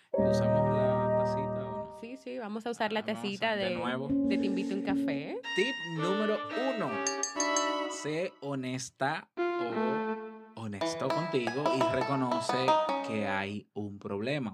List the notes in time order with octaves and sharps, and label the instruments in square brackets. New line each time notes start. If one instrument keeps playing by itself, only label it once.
[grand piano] D#1 C#5 [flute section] G4 D#5 A#5
[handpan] C5
A#3
C#4
A#3
A4
C#4
[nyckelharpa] A#5
D4 A4
D#4 E5
C#4 G4
[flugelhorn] D4 [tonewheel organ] D#4 F#4 [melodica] E5 C#6 E6 [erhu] B5
[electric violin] F4
A3
[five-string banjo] E3
E4
G#5
E4
E4
A4
E4
B3
D#4
C#4